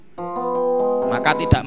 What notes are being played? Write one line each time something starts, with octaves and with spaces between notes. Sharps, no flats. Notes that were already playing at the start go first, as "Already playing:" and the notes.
F3
B3
G5
G#3
C3
B4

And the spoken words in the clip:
Maka tidak